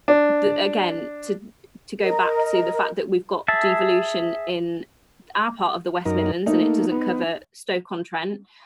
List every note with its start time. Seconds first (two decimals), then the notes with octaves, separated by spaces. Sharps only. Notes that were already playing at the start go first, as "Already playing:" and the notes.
0.08 D4
2.02 A#4 D#5
3.48 G#4 E5 A5
6.06 F#2 D#4 A#4
6.46 A3 A#3 D#4
6.92 B3